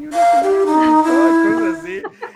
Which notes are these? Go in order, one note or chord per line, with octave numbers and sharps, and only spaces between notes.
F5
G4
D#4
E4